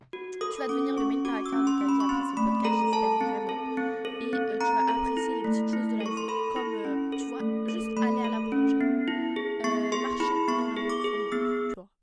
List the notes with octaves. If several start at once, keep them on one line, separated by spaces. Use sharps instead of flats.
F#4
A4 D#6
C#4 D6
C#4 C#6
F#4 D6
E6
C#4
C6
C#4
B5
C#6
C4 C6
A3 B5
A4 A#5
A4 A5
C4
A4
C4
A4
C4
C4 A#5
A4
E4
A3
E4
A4
C#6
C6
A4 B5
E4
C#4
A4
A3
A4
A3 B5
A4
C#4
B3
E4
G#4
B3 C#6
G#4 C6
E4 B5
B3 C#6
G#4
D6
G#4
B3 E6